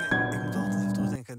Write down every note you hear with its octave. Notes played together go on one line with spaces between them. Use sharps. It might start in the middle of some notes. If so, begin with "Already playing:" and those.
Already playing: G6
A#2 F#3 B3 D4 G#6
A#2 G3 B3 D4
A#2 G3 B3 D4